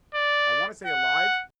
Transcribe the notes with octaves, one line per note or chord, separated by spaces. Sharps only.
D5
F#5